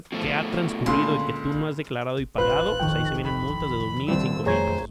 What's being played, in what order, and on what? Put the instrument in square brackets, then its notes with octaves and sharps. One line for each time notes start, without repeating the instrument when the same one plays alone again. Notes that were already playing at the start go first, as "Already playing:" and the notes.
[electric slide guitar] B2 A3 [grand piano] F3
[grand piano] C#2 A#2 D3 [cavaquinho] C6
[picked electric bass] D#1 A1 [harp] C4 F4 C5 [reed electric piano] B4 [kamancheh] F#6
[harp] F2 D#3 C#6 [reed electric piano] G5
[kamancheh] B5
[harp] D#1 D4 C5 [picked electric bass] G3 C4 [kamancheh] E6
[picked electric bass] F2 F3 A3 [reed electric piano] G#4 C#5 G#6 [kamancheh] C5 [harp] A#5